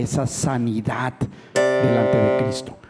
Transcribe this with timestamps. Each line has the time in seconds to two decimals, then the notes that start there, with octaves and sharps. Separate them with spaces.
1.56 C3 D5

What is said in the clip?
esa sanidad delante de Cristo.